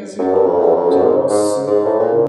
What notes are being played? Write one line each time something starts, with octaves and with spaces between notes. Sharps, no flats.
F#2
G2
F2
E2
F2
F#2
G#2
G#2
G#2
A2
A#2